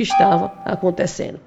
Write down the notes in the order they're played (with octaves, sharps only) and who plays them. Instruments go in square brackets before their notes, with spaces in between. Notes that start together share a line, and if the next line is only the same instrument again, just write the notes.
[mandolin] G5 G#5 D6 D#6